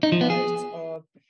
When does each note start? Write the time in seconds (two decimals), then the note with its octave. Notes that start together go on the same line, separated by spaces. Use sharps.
0.03 D#4
0.12 F3
0.21 B3
0.30 G#4